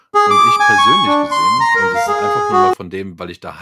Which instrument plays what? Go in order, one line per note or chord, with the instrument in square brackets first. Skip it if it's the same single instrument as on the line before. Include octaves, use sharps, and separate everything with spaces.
[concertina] G#4
D6
G#5
C#6
D4
C6
A#5
A#4
F5
G#4
F#4